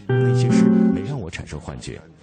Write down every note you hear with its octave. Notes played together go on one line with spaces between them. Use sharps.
B2 G4
F#3 A3 C4